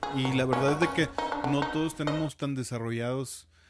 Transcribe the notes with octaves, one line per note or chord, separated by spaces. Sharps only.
G#4
F#3
C#4
F#4
C#4
D#4
D4
D3
D#4
D#5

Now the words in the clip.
Y la verdad es de que no todos tenemos tan desarrollados